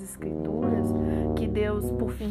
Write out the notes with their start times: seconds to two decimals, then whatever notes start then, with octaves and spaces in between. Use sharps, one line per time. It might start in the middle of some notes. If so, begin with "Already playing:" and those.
0.20 D#2
0.62 G2 A#3 F#4
1.81 B2